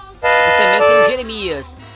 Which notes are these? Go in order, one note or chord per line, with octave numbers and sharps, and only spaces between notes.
B4 D#5 F5 A5
A4 D5 A5